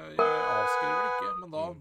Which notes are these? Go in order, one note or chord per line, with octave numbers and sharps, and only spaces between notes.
A#4 B4 F#5 G#5 D#6